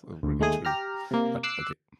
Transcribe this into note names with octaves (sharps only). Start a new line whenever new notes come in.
D2
D#2 G#3 A3 G#4 D#6
G4 A#5 F6
C3 A#3
D6 E6 F#6 C7